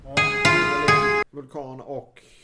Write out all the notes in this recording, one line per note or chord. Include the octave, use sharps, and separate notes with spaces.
G#4
F4
G#4